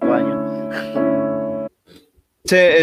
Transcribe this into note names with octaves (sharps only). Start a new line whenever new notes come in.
D3 A3 C#4 E4
D3 A3 C#4 E4